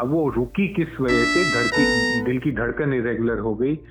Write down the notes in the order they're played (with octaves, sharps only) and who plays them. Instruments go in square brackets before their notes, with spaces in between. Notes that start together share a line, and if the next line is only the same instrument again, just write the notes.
[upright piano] D4 [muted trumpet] E5
[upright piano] B3 A4 B4 [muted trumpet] A#5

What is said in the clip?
अब वो रुकी किस वजह से धड़की दिल की धड़कन इरेगुलर हो गई